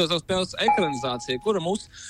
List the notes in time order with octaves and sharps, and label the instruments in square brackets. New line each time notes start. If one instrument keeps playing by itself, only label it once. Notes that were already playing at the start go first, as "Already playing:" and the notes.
[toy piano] G#5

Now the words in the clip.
spēles ekranizācija, kura mūs,